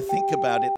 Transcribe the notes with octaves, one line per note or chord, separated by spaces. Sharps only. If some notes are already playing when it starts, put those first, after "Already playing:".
Already playing: G4
G5
G5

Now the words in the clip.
think about it